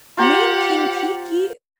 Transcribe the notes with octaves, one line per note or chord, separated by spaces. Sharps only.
F4 G4 C5 F#5 A#5